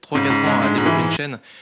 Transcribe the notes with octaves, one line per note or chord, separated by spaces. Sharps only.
G#2 C#3
G#2
G#3
D3 G#3
G#2
E3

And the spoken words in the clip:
3-4 ans à développer une chaîne